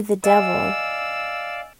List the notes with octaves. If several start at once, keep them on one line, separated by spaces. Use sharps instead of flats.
D5 D#5 F5 G#5 E6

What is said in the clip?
the devil